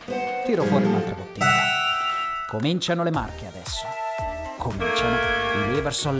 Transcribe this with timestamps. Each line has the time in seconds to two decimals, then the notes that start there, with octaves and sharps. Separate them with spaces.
0.08 B3 C5 F#5
0.60 G#2 F3 G3 D#4 G#4
0.84 F3 F#3 G4 A4
1.41 E5 F#5 G5 F7
3.71 E5 A5
4.80 A3 A#3 G#6